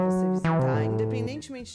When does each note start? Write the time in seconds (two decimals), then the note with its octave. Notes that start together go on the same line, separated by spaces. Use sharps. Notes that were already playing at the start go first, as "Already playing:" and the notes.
Already playing: F#3
0.44 E3
0.59 C3
0.74 A2